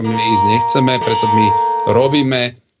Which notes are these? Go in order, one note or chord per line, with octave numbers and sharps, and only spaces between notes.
A#3
A3 A#3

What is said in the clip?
my ísť nechceme, preto my robíme,